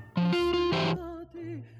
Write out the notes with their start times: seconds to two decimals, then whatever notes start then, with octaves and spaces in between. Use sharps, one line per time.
0.17 F3
0.33 F4
0.53 F4
0.72 E3 F#3 E4 G4 C5